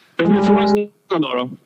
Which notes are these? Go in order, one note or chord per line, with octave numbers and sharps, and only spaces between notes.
G#3
G3
G#3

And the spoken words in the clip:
det får bli Florens några dagar då.